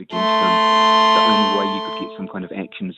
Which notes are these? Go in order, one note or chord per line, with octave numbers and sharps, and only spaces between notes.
A3 C6